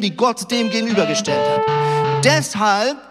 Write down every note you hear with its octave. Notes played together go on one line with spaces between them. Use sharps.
C5
G#3 E5
C2 A4 D5
D3
C#3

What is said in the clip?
die Gott dem gegenübergestellt hat. Deshalb